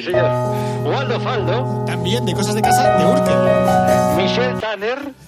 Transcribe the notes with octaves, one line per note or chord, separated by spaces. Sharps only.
B2 D#5
G#3
B2
G#3
B2
G#3
B2
G#3
B2 F#5
D#5
F#3
D#5
B2 C#5
D#5
F#3
F#5
B2 D#5
F#3